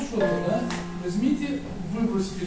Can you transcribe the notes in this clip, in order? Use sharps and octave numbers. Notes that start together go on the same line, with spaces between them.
F3 D5 C6 G#6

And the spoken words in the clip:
что-то, да? Возьмите, выбросите